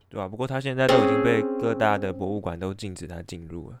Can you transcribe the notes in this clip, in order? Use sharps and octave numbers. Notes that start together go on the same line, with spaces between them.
C4 C#4 G#4